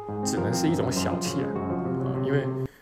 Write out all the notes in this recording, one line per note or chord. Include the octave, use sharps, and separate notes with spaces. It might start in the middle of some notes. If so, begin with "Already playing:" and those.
Already playing: G#4
G#2
C4
F3 A#4
C4
F#2
F#2
F#2 C5
F3
C#3
G#3
F#2 F#4
F3
C3
F#3
C3
C3
C3